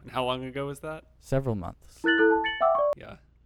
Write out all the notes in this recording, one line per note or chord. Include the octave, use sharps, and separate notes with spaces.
E4 A#4 F#6 A6 F#7
E4 A4 F#6
A5
A6 C#7 F#7
E5 F#5 G5 D6 E6
D5 C#6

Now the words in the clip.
And how long ago was that? Several months. Yeah.